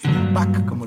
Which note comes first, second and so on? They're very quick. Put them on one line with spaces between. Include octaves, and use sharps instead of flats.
D3 F#3 E2 A#2 G2